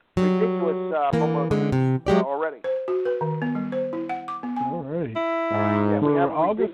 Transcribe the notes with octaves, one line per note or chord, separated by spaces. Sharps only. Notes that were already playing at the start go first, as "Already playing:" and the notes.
F#3 G3
E3 A#3
D3 G#3
C3
F#3 G#3 G4 D5
C5
F#4
B4
D#3
B3
G3
C5
E4
F#5
D6
B3
G#5
E4
G#2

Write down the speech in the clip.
ridiculous uh, moment of the week uh, already. all right. Yeah, For we have a August?